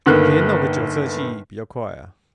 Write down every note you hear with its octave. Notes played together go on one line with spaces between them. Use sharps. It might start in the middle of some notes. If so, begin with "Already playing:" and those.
G1 D3 D#3 A#3 B3 F#6